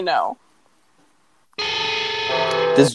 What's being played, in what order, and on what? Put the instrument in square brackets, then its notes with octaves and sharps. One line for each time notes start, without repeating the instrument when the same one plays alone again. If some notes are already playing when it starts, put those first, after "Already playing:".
[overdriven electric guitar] G#4 A4
[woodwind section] C3 E3